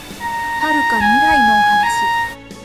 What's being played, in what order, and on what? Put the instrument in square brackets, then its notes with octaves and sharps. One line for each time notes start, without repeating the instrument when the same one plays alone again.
[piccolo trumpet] A#5
A#5
G#5
A#5